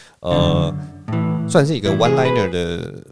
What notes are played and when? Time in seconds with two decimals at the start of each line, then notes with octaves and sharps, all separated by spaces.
0.31 F#2 D3
1.08 A2 E3
1.85 A2 E3 E4
2.05 G#4
2.25 B4